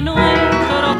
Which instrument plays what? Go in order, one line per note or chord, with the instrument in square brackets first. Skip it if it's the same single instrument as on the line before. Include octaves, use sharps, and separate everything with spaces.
[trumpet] E4 [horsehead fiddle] F#4 G#5 [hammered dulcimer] A#4 B4
[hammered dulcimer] C3 [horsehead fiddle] E5 A5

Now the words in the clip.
nuestro